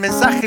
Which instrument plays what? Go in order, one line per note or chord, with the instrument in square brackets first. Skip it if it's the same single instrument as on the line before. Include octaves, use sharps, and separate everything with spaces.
[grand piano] G#3 C#4
[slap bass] B3